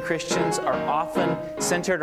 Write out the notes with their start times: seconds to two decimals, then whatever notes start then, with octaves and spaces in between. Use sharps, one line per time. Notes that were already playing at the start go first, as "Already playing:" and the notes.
Already playing: C5
0.30 F#1 F#2 F3 G#3 A#4
0.41 G#4
0.51 F#4
0.62 D#4
0.72 F#2 D#3 A#3
1.15 F#1 F#2 C#3 F3 A#3 D#4
1.57 D#2 C#3 G#3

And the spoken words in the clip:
Christians are often centered